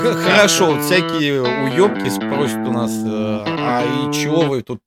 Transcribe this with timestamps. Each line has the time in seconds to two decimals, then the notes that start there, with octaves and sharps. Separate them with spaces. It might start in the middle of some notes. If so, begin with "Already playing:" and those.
Already playing: E3
0.24 A3
0.34 G3
0.44 E3
0.70 D3
0.95 E3
1.45 A3
1.71 B2
1.84 A2
1.95 G2
2.21 A2
2.34 B2
2.46 A2
3.47 E3
3.57 D3
3.68 B2
3.80 D3
4.41 D3